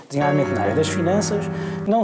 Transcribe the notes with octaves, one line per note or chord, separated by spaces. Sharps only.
F#3 C#5
G2
D#3
F#3
E2
G3
G3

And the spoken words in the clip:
designadamente na área das finanças, não